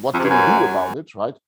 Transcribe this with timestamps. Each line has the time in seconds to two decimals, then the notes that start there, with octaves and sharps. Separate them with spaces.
0.14 F2
0.19 C3
0.24 G2
0.29 F#2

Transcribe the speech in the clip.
What do we do about it, right?